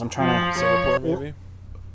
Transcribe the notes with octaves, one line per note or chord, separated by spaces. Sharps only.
F3
C#5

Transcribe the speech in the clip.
I'm trying to Singapore maybe